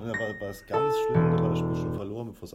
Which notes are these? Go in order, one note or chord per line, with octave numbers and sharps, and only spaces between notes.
A#6
A4
E1